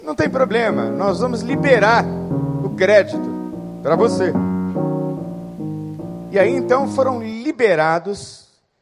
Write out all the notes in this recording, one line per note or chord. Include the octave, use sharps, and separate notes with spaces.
B1
A#2 G#3 C#4
F1
F2 D#3
F1
D#2 C#3
G#2
F#3 B3 D#4
A#1
G#2 F#3 C#4
F#2
D#3 F#3 C#4
A#1
G#2 D#3
A#1
A#2 F3
G#2